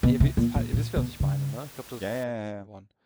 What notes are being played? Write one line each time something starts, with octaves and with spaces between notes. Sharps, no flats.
B2
C3
A#2
A#2
A#2
B2
C#3